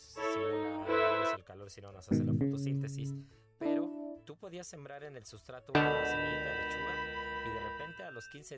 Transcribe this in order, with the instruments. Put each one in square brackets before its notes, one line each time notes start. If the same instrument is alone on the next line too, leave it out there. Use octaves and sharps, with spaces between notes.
[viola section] E4 A4 C#5
D#4
E4 A4 B4 C5 E5
[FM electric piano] G#2 B2 D#3
C#3
D4 E4
[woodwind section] C#2 A#4 B5 [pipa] B2 [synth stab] D3 [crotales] G6 E7 F7